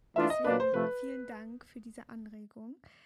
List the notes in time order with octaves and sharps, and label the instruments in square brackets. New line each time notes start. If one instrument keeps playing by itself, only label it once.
[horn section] E3 A3 D4 F4 [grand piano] E5
[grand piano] D#5
[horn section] A#2 F#3 A#3 D4 [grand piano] B4
[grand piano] C5
[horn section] C3 F3 A3 [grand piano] B4